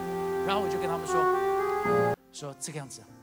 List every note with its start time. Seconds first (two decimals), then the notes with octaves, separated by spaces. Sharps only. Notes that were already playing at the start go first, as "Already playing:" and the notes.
Already playing: F2 F3 G4
1.07 F#4
1.33 G4
1.58 G#4
1.83 A#2 F3 G#3 G#4